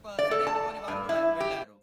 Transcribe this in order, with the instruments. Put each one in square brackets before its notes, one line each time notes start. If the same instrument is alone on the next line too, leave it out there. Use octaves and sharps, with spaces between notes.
[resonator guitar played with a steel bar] D5
A4
A5
G2
E4
G4